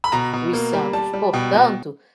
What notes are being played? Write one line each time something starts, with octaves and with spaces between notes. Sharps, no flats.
B5
B2 A#5
B2
A#3
G3
G3 A5
G3
B2 G5
B2